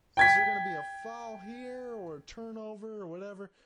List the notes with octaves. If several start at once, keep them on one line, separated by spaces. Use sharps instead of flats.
G5 G#6 B6